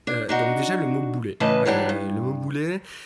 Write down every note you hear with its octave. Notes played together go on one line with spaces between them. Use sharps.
D4
D4 D#4 F#4
A2 C#3 E3 B4 D#5 A5
E3 F#3 G3 D4
G2